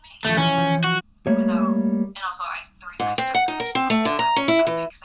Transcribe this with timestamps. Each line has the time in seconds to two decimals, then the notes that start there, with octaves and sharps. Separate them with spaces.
0.25 D#1 F3 A3
0.37 E3 C#4
0.57 F3
0.84 F#4
1.27 G3 A3 A#3 C#5
3.00 G#2
3.18 C4
3.35 F#5
3.48 D#4
3.60 A#4
3.75 C4
3.90 A3
4.05 D3
4.19 A#5
4.36 C#4
4.48 E4
4.67 E3